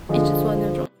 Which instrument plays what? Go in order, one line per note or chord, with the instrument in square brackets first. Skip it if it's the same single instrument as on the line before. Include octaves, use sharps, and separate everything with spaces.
[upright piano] D3 F3 G#3